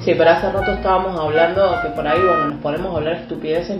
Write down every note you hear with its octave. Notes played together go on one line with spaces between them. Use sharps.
G#5
F#5
F#5
F5
D#5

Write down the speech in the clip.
Sí, pero hace rato estábamos hablando que por ahí, bueno, nos ponemos a hablar estupideces